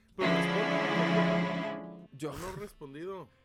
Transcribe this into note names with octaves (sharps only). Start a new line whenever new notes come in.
D3 F3 G#3 C#4 E4